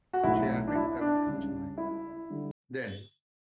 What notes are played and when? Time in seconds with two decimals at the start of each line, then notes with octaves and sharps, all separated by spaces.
0.13 F#4
0.23 B1 A2 F#3 E4
0.67 D4
0.76 E4
1.01 D4
1.26 C#2 C#3 G3
1.78 E4
2.30 D3 G3